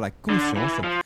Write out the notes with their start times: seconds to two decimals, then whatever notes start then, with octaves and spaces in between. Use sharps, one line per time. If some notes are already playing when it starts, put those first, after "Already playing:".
0.30 D3
0.57 E3
0.84 F3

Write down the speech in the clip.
la conscience